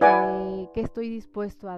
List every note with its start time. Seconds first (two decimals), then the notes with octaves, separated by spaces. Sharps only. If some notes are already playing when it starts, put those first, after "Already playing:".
0.01 E4 B4 D5 F#5 G#5 D6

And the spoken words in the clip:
eh, qué estoy dispuesto a